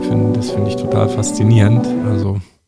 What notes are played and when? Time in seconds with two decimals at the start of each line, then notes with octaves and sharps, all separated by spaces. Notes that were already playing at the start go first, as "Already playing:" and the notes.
Already playing: F#3 B3 D4
0.11 B3 D4
0.29 B2
0.48 G3 B3 F#4 C#5
0.66 B2
0.85 G3 B3 F#4 C#5
1.03 B2
1.21 A3 D4
1.39 B2
1.57 A3 D4
1.76 B3
1.95 E4 B4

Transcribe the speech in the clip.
Find, das finde ich total faszinierend. Also,